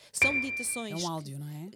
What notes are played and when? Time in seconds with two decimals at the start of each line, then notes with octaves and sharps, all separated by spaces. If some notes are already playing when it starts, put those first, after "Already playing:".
0.22 D7